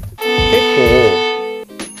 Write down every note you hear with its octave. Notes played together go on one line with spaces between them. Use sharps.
B3 A4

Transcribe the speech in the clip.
結構